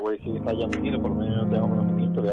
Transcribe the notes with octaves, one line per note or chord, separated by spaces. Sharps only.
G#1 D#2 G#2
G#2 B2 F3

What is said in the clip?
policía se haya metido, por lo menos no tengo conocimiento de